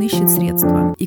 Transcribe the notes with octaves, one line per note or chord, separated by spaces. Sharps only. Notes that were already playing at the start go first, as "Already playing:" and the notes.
Already playing: G4
F3
F3
F2 D4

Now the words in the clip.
ищет средства. И